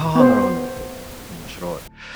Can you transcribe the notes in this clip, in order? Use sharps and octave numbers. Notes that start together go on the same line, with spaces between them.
B3 C5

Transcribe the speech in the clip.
ああ、なるほど、なるほど。面白い。